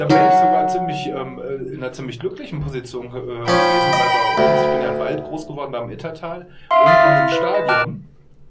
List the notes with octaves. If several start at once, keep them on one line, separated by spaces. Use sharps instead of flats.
F#3 F#4 A#4
F3 C#4 G5 B5
D#5
D2
E5 F5 C6
F5 D#6 F6 A6 B6
E4
B4
D#5
G5 A5 D6 F6 F#6